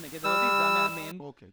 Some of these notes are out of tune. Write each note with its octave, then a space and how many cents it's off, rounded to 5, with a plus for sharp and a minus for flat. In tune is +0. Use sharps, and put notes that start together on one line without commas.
G3 +25 E6 +0